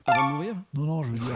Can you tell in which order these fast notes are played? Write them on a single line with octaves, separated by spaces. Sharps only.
F5 A5 D6 C#6